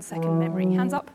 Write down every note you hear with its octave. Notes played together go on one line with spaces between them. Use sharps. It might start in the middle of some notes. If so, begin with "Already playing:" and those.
E3
F#3